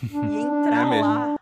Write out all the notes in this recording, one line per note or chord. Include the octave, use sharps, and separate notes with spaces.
D4
D4
D4
D4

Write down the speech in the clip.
e entrar É lá?